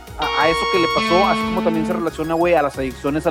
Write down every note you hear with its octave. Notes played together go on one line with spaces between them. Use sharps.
A#4 C#6
A3